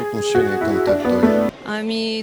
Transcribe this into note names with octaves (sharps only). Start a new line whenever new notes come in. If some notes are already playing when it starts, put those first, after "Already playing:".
Already playing: G#4
F#4
E4
D4
B3
A3